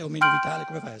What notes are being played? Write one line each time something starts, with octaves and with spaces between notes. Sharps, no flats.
G5 C6 F6 G6 D7 F#7